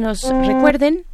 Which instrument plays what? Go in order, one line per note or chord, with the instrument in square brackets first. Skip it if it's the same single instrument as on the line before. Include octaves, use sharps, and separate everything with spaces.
[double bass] C4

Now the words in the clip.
nos recuerden